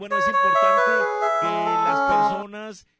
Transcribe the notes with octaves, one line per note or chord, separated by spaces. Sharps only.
C#5
C#5
E5
B4
G#4
E5
G#3
A4
C#4
G#3